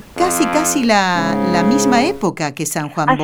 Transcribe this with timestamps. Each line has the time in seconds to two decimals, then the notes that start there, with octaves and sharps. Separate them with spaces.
0.16 F2
1.15 G#2 C#3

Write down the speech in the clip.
casi, casi la, la, misma época que San Juan Bosco.